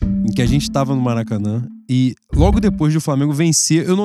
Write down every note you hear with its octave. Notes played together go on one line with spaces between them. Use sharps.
G3
A3 C4
C2 G2
G3